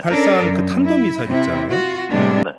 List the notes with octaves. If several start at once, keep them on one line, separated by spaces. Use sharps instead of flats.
C#4 D4 A4 A#4
F#2
E4
C3 C4 E4
F4 F#4
A2 C3 G3 G#3 B3 D4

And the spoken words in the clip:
발사한 그 탄도 미사일 있잖아요. 네.